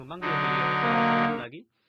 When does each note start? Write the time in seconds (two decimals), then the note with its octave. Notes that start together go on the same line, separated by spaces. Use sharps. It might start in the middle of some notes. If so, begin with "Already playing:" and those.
0.21 D3 F#3 D#4
0.83 A#3